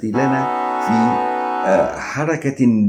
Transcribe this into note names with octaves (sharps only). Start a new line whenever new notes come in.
B3 C#4 D#4 F#4 A4 B4